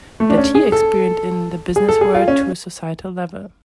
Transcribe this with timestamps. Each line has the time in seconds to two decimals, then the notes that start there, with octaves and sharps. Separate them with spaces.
0.20 A3
0.30 D4
0.38 C#4
0.55 G#4
0.72 A4
1.76 G#4
1.89 A4
2.01 G#4
2.15 F4
2.28 C#4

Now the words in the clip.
that he experienced in the business world to a societal level.